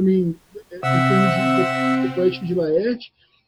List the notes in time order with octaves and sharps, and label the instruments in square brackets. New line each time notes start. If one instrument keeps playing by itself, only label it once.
[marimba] C3 [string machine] C4 [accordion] E5 F#5 E6